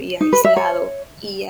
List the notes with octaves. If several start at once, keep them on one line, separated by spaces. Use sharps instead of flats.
D#4
B4
E5
C#5